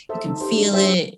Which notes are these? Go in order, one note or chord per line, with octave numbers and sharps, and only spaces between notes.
A4 C5 E5
D#4
G4 C5
D4
G4 C5 E5 G5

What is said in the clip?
you can feel it,